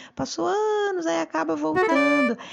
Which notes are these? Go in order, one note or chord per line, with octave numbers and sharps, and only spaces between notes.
F#4
A4
E4
D5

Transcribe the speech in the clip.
passou anos, aí acaba voltando.